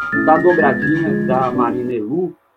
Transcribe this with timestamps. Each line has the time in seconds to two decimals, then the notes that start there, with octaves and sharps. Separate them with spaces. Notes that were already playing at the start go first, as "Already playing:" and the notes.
Already playing: D#6 F6
0.12 A3 C#4 E4 A6
0.36 F3 A#6
0.50 G#6
0.59 G#3 A6
0.63 B3
0.82 D3 G#6
1.06 F3 G#3
1.30 F#3
1.53 B3 D4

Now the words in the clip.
da dobradinha da Marina Elu